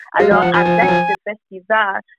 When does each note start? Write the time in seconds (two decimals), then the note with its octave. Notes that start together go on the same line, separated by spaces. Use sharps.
0.16 D#5
0.20 G#3 F5
0.31 F#3 F5
0.42 F3 F#5
0.54 F3 G#5
0.65 F3
0.82 F#3
0.88 F3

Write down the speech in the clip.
Alors, avec ce festival,